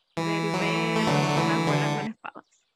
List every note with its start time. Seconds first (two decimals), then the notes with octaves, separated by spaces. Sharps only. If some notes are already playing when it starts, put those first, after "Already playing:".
0.17 E3
0.54 F#3
0.62 E3
0.96 A3
1.07 D3 F#3
1.29 D3
1.37 E3
1.67 D3